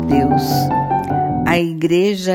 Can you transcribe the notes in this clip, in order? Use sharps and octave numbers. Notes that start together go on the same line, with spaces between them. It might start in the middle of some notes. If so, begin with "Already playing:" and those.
Already playing: E2
C3 F#5
D3 G5
F#1 F#5
F#1 A5
F#2 G5
D3 F#5
E1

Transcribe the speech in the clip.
Deus. A igreja